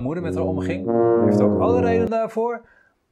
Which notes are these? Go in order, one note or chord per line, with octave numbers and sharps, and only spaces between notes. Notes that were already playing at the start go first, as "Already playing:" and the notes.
F#2
A#2
G#2
F#2